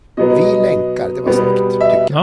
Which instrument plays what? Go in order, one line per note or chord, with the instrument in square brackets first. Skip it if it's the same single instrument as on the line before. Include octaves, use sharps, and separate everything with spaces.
[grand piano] B2 F#3 B3 D#5
D#5
B2 G3 B3
E5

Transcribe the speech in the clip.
Vi länkar, det var snyggt, tycker jag.